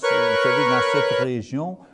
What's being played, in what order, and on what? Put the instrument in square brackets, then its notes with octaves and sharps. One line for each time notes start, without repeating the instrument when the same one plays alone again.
[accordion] A#4 B4 C#5 C#6 F#6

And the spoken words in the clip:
vous savez, dans cette région